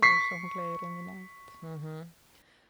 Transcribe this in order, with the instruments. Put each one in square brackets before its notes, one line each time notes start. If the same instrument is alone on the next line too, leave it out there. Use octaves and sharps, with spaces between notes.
[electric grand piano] C#6 B6 C7